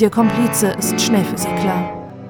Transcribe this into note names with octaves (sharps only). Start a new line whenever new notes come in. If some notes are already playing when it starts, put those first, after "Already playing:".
C#3 E3 A3
A#2 F3 A3 D4 F#4
F2 D3 F3 G#3